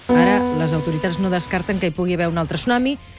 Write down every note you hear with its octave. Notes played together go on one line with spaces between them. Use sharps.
B3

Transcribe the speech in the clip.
Ara les autoritats no descarten que hi pugui haver un altre tsunami